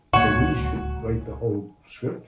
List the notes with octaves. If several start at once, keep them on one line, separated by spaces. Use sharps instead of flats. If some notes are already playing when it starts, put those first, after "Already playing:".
D1 C#2 A#3 F#4 C#5